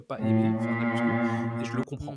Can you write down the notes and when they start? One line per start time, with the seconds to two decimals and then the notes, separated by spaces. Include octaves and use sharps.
0.19 A2
0.60 A#2
1.41 A#2